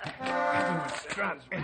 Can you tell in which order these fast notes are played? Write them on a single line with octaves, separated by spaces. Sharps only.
C4 F3 D4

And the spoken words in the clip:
Tell me what strap